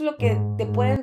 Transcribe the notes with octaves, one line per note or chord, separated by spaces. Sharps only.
G#2
G#2